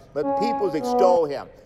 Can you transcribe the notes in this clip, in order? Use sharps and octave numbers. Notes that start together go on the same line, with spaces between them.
C#4
B3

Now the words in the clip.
Let the peoples extol him.